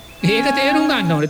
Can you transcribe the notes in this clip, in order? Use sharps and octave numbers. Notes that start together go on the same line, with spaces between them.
C#4 G#5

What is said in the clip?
ඒක තේරුම් ගන්න ඕන.